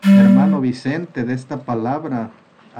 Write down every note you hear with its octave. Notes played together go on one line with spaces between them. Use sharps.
G3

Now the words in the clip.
hermano Vicente de esta palabra